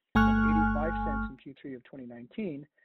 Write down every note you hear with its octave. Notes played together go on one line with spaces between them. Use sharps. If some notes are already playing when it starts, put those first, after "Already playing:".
G1 A3 G#5 C#6 F6 F#6